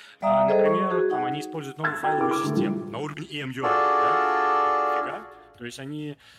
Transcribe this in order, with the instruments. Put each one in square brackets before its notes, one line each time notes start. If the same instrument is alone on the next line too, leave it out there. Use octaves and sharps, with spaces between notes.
[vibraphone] G3 D5 E5 F5 A#5 D#6
G3 G#4 A4 C5 D#5
C#6
F#4 G#4
D#4 F#5
[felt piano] C6 E6 F#6 G#6 A6
F#4 A4 G5 A#5
D4 E4 G#4 A#4 G5 D6
D6
D3 A3
A2 F3 G3 A3
[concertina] D4 F4 F#4 G#4 A4 D5